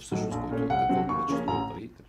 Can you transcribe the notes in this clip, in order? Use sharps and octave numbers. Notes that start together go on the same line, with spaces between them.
A2 F#3 A3 D#4
A#1
A#2 A3 C#4
C2 F#5
C3 F#3 C4
D#2 C#6
C#3 F3 A#3 C#4
A1 A#5